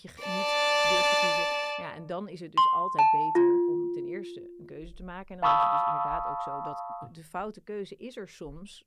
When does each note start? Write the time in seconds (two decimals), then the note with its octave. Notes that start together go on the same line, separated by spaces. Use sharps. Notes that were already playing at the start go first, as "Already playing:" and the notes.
0.24 D5 A5
2.58 C6
2.99 A5
3.35 F4
5.42 F5 A5 B5 C#6 D#6 E6